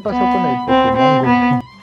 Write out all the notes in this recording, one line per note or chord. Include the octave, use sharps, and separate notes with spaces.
B3
C4
C4
B3